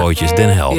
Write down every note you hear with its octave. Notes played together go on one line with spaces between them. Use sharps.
A#3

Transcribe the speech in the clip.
bootjes, Den Helder.